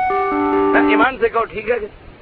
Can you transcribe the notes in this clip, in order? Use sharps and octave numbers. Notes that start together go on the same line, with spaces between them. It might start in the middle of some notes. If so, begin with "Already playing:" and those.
Already playing: F#5
G4
D4
G4
D4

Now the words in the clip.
ایمان سے کہو، ٹھیک ہے۔